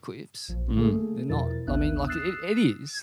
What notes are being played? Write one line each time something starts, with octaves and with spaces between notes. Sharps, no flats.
A#1 F3
D3 A3 A#3 G#4 A4
E2 B2 F3 E4 A#4 A6
A1 D#2 B3 D4 E5 F#6
D#6 E6 F#6 A6 C7 E7